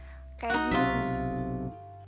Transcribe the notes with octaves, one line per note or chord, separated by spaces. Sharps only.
D#4 F#4
B1 C3 F4 E5